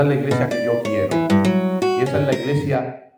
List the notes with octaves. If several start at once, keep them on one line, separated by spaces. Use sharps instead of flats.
B2
D5
C#5
E3
G2
F#3
F#4
C#4
A#4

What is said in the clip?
es la iglesia que yo quiero. Y esa es la iglesia